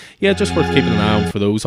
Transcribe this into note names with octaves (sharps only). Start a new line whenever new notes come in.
F2 G#4 F#5 G#5 F6 A6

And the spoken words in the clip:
yeah, just worth keeping an eye on for those.